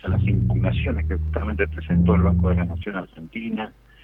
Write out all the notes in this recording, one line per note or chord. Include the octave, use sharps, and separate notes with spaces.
A#1 F#2
D#2
E2 G#2 F3